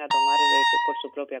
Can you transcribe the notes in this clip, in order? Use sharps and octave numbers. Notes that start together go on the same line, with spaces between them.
A#5